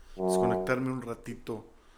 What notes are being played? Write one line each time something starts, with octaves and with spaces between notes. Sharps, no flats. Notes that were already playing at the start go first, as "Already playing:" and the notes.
F#2